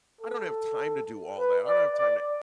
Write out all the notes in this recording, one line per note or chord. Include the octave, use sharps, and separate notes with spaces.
A4
B4
D5
D5